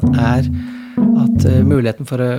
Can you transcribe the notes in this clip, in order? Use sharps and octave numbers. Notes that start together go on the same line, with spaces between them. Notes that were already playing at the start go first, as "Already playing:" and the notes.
F2 C#3 A3 B3
B3
G#3 A#3
F#2 C#3
G#3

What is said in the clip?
er at eh, muligheten for,